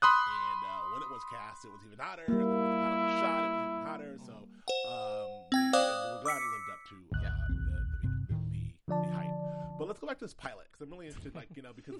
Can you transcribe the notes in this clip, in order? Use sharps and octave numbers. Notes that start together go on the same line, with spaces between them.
B5 C6 D#6 F#6
G3 A#3 E4
C5 F#5
C4 G5 G#6
C5 D5 F5 D6 D#6 F#6
D6 E6 B6 C#7
G#1 D2 F#6
A#1 D#2 C4
G2 C3 C4
D1 A2 D#3
D3 F3 D5 A5